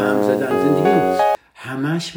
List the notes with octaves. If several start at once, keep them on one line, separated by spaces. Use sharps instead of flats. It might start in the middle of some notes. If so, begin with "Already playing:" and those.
Already playing: G#2
F#2 G#4
C#5 F#5
D#5 G#5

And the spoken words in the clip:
هم زدن زندگی رو همش